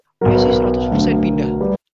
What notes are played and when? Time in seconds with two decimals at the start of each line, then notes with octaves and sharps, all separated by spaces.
0.21 B1 B2 F#3 A#4
0.35 B4
0.48 A#4
0.91 D2 D3 F#3
1.60 G3 B4